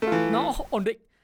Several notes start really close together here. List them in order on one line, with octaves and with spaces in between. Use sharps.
A3 F4 E3